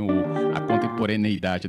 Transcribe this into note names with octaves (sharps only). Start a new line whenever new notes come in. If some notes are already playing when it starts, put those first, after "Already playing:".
D4
D#2
G4
D#3
F4
A#2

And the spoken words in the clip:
o, a contemporaneidade